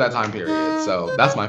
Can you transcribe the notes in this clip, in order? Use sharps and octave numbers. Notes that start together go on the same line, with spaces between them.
D#4
C5
C#5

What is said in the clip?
that time period. So that's my